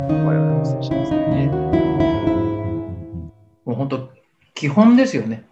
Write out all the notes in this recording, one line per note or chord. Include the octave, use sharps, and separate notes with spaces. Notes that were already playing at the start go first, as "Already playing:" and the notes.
Already playing: C#3
D#3 D#4
C3
C#3 E4
D#4
D#2 E4
F#4
F#3 E4
E4
G#2
E4